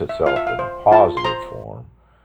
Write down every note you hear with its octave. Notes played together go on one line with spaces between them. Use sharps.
E5
F4 F5
E5
F5
C5
F4 A5
C6
C5 A#5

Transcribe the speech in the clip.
itself in a positive form